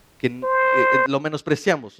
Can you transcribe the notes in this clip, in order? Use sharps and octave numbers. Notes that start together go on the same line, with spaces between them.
C5